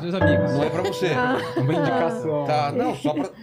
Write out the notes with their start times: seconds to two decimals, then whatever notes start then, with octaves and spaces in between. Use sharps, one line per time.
0.21 G2 F3 D#4 B4 D5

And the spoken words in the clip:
meus amigos. Não é pra você. Ah, Uma indicação. Tá, não, só pra.